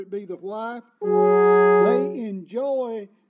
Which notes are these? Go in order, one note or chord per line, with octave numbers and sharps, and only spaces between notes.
F#3 G#4